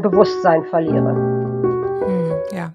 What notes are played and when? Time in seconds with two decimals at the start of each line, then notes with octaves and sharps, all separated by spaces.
0.13 F#4
0.87 B2 A3 C#4 G4
1.16 G4
1.45 G4
1.64 F#4
1.83 G4
2.01 B4
2.30 C#5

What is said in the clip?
Bewusstsein verliere. Hm, ja,